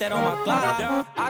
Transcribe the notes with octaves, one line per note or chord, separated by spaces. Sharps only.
D#3 A#3 A#4
G#4
E3 F#3 C4 D4
B2 G4 D#5 F#5 F6
E2
C4 C#4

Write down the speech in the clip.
that on my Glock. I